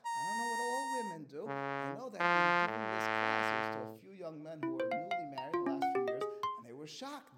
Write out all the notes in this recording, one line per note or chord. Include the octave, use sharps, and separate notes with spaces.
A#5
C#3
F3
A2
E4
C5
F5
F5
A#5
F4
C#4
F#5
G4
D#5
G#4
C6